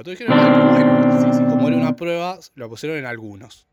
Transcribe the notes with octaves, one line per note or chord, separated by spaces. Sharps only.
B2 D#3 C4 D4